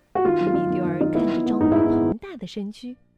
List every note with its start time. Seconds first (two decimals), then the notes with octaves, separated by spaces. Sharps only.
0.15 F#4
0.24 D#3 F4
0.40 F#3
0.47 F4
0.54 D#4
0.70 D#3
0.85 D#3
1.01 D#4
1.15 B3 E4
1.31 B3
1.46 B3
1.60 G#2 D#4
1.72 G#3 E4
1.84 D#4
1.92 B3